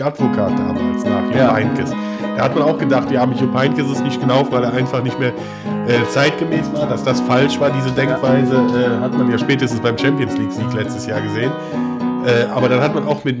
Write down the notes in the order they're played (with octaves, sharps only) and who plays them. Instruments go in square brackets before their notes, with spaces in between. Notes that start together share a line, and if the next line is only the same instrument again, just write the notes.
[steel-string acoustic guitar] C#3 G#3 B3 G#4
C#3 G#3 B3 G#4
G#3 B3 F#4 D#5
G#3 B3 F#4 D#5
D#2 C#3 B3 D#4 G#4
D#2 C#3 B3 D#4 G#4
G#3 D#4 B4 D#5
G#3 D#4 B4 D#5
D#2 D#3 G#3 C#4
D#2 D#3 G#3 C#4
G#2 G#3 B3
G#2 G#3 B3
G#2 F#3 B3 F#4
G#2 F#3 B3 F#4
D#2 C#3 B3 F#4
D#2 C#3 B3 F#4
F#3 D#4 F#4 B4
F#3 D#4 F#4 B4
G#2 D#3 G#3
G#2 D#3 G#3
F#3 D#4 G#4 B4
F#3 D#4 G#4 B4
D#2 C#3 G#3 D#4
D#2 C#3 G#3 D#4
F#2 F#3 B3 D#4
F#2 F#3 B3 D#4
F#3 D#4 B4 D#5
F#3 D#4 B4 D#5
G#2 D#3 B3 F#4 B4
G#2 D#3 B3 F#4 B4
G#3 B3 F#4
G#3 B3 F#4
D#2 D#3 F#3 D#4
D#2 D#3 F#3 D#4
F#3 C#4 F#4
F#3 C#4 F#4
B2 B3 D#4
B2 B3 D#4
D#3 F#3 D#4 B4 D#5
D#3 F#3 D#4 B4 D#5
F#2 D#3 F#3 B3
F#2 D#3 F#3 B3
G#3 D#4 G#4
G#3 D#4 G#4
D#2 D#3 G#3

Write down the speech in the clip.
Advokat damals, nach Jupp ja. Heynckes. Da hat man auch gedacht, ja, mit Jupp Heynckes ist es nicht gelaufen, weil er einfach nicht mehr äh, zeitgemäß war, dass das falsch war, diese Denkweise, ja. äh, hat man ja spätestens beim Champions League-Sieg letztes Jahr gesehen. Äh, aber dann hat man auch mit,